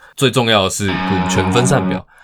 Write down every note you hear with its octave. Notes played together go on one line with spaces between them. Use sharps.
F#2